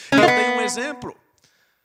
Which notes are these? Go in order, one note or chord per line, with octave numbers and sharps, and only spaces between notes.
C#4
G#3
F4
B3